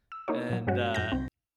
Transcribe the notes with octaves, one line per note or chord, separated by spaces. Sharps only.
E6
A#3 D#4 E4 C#5
A#2 F#3
G2 G#3 C#4 F#4
F#2 A2 G6 A#6
C2 C4